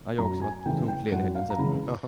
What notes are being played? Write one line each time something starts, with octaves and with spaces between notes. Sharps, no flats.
F#2 A#5
G#5
C#3 E3 G#3 G5
G5
F#2 F#5
F5
A#5
C#3 E3 G#3 B5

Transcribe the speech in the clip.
ja, jag har också varit otroligt ledig helgen, så jag vet inte. Jaha.